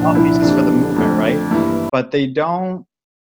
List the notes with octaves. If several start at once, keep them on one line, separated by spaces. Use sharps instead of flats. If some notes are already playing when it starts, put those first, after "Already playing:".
Already playing: C2 A#2 F3 D4
E4
F2 E3 G3 A#3 D4
F2 D3 A3
G2 E3 A#3 E4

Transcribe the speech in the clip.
mouthpieces for the movement, right? But they don't